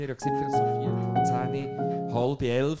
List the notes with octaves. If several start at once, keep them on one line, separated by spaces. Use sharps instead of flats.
C#3 G#3 G#5
A#2 G#3 F#5
A#2 F#3
C#3 F3 G#3 F#5
C#3 G#3
C#3 F3 G#3 F5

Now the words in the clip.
Ich habe gesehen, vielleicht so Viertel ab 10, halb 11.